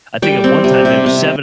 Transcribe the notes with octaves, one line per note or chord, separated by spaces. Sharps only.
G3 G5
C4
C3
C3
C3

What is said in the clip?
I think at one time it was seven